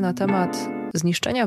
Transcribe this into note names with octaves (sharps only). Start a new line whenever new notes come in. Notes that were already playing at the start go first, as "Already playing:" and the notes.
Already playing: B2
C#3
C3 G#3 B3 D4 F4 A4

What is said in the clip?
na temat zniszczenia